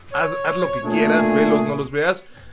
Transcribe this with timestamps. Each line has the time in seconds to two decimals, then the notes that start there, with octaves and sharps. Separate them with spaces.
0.12 C#5
0.84 A#2 A3 D4 G#4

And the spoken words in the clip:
Haz, haz lo que quieras, velos, no los veas.